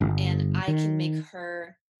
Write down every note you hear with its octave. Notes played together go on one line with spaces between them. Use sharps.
G1
D#3